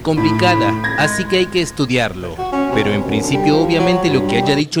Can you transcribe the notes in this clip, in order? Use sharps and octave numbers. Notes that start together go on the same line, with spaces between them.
A2 B5
G#6 A#6
G#3
F#4
C#4
C3
B2
F#2
D3
G3
F3
F#3
G2
G3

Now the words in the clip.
complicada, así que hay que estudiarlo. Pero en principio, obviamente, lo que haya dicho